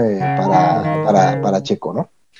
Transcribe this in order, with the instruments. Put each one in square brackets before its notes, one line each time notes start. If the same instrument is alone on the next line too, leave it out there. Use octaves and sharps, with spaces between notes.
[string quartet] C#3 [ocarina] F#5
[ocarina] A#5
[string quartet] D#3 [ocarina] G#5
[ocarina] G#5
F5
[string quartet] D#3 [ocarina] F5
[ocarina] A#4
C5
[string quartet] C#3 [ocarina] A#4
[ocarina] C5
A#4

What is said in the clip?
Eh, para, para, para Checo, ¿no?